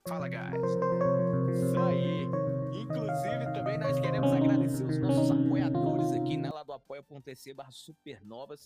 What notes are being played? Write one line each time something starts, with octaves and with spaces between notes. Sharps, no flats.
F3 C#5
C3
F3
C3 A#4
F3 C5
C3
C5
F3
C3 C#5
F3
C3
F3
C3
F3 C5
C3
F3
C3
D#3 C#5
C3
D#3
C3
D#3 D#5
C3 F5
D#3
C3 D#5
D#3 F5
C3 D#5
D#3
C3 C#5
D#3 C5
C3 C#4
D#3
D#4
C3
D#3
C3
D#3
C3
C#4
D#3 D#4
C3
D#3
C3
D#3 F4
C3 D#4
D#3 F4
C3
D#3